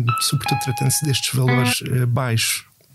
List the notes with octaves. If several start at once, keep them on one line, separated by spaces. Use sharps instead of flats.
E6
G#5
B3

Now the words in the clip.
sobretudo tratando-se destes valores uh, baixos